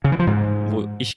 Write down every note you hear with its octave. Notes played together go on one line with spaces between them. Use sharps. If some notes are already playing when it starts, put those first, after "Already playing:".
C#3
E3
F3
G#2